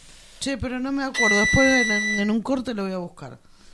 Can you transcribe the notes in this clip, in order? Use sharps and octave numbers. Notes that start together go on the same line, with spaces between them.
B6